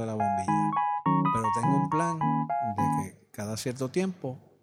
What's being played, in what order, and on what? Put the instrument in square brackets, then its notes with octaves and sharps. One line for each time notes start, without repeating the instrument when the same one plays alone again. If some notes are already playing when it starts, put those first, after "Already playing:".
[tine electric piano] F5 G#5
D#3 G#3 D#4 G#5 B5
C#6
G#5 B5
D#3 F#3 C#4 A#5 C#6
B5 D#6
A#5 C#6
D#3 F#3 C#4 G#5 B5
A#5 C#6
D#3 A#3 C#4 G#5 B5
F5 G#5
D#3 A#3 C#4 G#5 B5